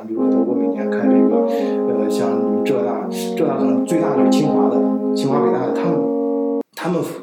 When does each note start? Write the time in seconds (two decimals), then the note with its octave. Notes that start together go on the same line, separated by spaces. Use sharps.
0.17 G#3 C4
0.45 A#3 C#4
0.74 G#3 C4
1.02 G#3 C4
1.30 A#3 C#4
1.59 G#3 C4
3.01 F#3 A#3
3.58 G#3 C4
3.86 G#3 C4
4.15 G#3 C4
4.43 G#3 C4
4.71 G#3 C4
4.99 G#3 C4
5.28 F#3 A#3
5.56 A#3 C#4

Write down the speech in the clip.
你比如说德国每年开这个，呃，像你们浙大，浙大可能最大的是清华的，清华北大的，他们他们